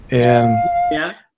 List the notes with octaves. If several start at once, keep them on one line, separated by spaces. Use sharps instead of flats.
F5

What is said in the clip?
And Yeah.